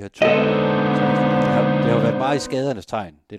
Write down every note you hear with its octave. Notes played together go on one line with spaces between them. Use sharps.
D3 G#3 B3 D4 D#4 A4 C5 D#5